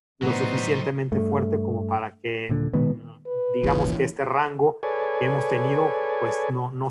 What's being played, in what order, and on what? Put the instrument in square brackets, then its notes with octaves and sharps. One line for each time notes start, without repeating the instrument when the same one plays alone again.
[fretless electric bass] A2 D3 D#3 [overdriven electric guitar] F#3 G3 [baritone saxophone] B3 [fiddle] D#4 C5
[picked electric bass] G2 A3
D#1 A#2 D3
A#2 D#3 G#3 B3
[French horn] B4
[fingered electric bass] D#1 G#1 A#2 [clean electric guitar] E3 C#4
[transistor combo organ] G#4 A4 B4 C#5 D5 G#5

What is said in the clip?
lo suficientemente fuerte como para que mm, digamos que este rango que hemos tenido pues no, no